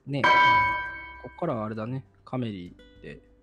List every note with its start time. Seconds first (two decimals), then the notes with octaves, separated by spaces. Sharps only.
0.24 B5 G6 C#7